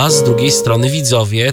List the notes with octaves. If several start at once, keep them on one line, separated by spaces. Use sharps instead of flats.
G#2 G#3 C#4 A#4
C#5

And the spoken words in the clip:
a z drugiej strony widzowie